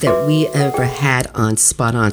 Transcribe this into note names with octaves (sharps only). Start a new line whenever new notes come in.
F#4 B4 E5 C6 D6
A4 F#5
G#4 G5